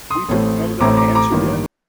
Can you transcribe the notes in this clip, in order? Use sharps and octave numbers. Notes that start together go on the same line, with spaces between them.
C6 D#6
A1 A2 A3 C4
A1 A2 A3 C4 A#5 D6
A#5 D6
A#5 D6
A1 G2 D#3 A#3